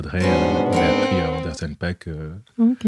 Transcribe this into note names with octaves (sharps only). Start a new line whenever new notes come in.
G#2 G3 B3 C#4 D4 F#4 B4 C5
C4 A#4 B4 F#5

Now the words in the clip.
Dre, euh, il a pris Anderson Paak euh.